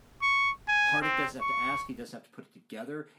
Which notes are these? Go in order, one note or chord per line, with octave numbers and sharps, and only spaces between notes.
C#6
G#5
C4
C#6